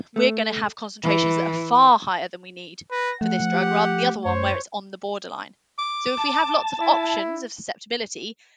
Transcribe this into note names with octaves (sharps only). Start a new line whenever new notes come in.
A3
E3
B4 A#6
F3 A3 F#5
G4
F#2 C5 C#5
D6
A5
E4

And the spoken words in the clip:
we're going to have concentrations that are far higher than we need for this drug, rather than the other one where it's on the borderline. So if we have lots of options of susceptibility,